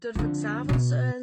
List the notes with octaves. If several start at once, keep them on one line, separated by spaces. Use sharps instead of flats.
F2 D3
B2 B3